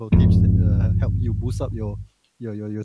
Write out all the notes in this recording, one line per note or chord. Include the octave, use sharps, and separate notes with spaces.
G#1 F2